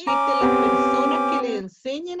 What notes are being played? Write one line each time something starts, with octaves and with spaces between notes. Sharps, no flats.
C#4 A#5 D6
B3 C4 G4